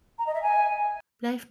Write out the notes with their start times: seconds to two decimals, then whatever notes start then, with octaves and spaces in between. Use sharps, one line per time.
0.19 A#5
0.27 D#5
0.35 E5
0.42 G#5